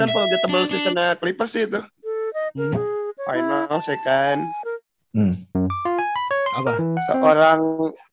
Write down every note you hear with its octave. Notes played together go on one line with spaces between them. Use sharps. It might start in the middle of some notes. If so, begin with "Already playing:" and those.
E5
D4
D4
A4
D#5
A#4
G#4
C#5
E4
A5
G#5
A#4
F#2
D6
F4
G#5
B5
C#5
C6
A#4
E3
F#5
C4